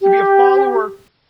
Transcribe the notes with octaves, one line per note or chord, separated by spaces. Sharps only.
G4